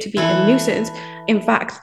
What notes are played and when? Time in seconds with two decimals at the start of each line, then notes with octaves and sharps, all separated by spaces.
0.17 E3 E4 A4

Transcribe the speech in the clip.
to be a nuisance. In fact,